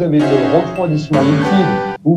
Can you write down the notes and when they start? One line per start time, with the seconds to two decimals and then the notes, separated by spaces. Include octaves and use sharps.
0.19 C#4 D#4 F#4 G#4 C5 E5
0.76 E7
1.13 G2 A3 B3 C#4
1.42 G4 B4 F#5 A5 G6